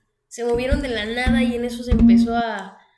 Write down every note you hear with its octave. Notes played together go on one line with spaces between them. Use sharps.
C#4
C4
A#3
A3
A#3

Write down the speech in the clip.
se movieron de la nada y en eso se empezó a,